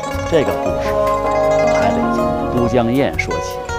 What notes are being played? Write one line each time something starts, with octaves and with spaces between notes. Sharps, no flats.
C#4
C#3
G#3
D#3
A#3
F4
C#4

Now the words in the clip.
这个故事还得从都江堰说起，